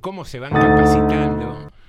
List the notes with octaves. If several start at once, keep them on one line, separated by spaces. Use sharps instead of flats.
D2 A3 D#4 F#5 D#6 A6